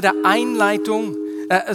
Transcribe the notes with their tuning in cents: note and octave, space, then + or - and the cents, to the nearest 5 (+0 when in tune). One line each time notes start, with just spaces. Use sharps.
D#4 +0 G#4 -5